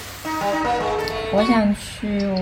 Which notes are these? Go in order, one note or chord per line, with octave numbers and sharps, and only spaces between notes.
D#4
G3
D#4
A#3
G#3
A4
A3
F#4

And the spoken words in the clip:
我想去，